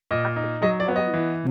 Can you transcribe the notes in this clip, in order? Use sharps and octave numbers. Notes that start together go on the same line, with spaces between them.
A#2 D#5
D#4
F#3 D#5
D5
B3
D#5
E3